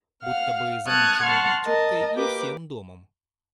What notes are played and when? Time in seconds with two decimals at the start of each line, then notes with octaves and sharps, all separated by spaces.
0.23 F5 F#5 F6
0.87 A5 C#6 D#6 F6 F#6 G#6
1.23 F#5 A5 C6 C#6 F6
1.64 A#4 D#5 A5
2.16 A#3 G4 B4 D6